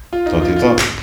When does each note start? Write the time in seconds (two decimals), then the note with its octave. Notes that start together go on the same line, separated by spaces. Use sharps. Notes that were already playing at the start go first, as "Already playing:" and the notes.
0.13 F4
0.26 D#4
0.42 F4
0.56 F4